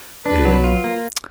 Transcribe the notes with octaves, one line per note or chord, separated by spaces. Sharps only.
D4 B4
F#3
F4
A#3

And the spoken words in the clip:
øhm,